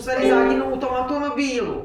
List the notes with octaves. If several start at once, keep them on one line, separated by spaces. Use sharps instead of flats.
C4 G4 A4 D5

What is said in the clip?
stvari zaginu u tom automobilu.